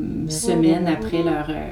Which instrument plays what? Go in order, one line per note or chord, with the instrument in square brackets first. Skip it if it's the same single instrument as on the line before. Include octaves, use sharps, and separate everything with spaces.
[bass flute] D#3
A#3
F#3
F3
A3
F4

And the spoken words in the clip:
semaines après leur,